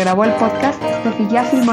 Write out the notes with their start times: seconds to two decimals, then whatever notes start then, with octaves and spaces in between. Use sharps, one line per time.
0.24 G2 D#3 G#3 D4 G4
0.81 F3 A#3 D#4
1.38 F3 A#3 D#4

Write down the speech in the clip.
grabó el podcast, Steffi ya filmó